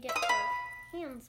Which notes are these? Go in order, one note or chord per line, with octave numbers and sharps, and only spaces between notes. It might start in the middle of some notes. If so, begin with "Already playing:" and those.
E5
D#6
F5
B5